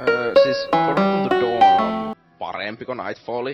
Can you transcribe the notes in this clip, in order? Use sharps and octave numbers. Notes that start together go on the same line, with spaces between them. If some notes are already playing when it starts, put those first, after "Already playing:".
A#4
C#5
E3
G3
F#4
G4
A3